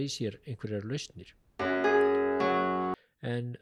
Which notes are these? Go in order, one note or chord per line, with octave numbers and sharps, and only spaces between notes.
F#2
G#4
F#3